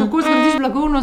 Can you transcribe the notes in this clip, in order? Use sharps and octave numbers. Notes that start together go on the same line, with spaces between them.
D#4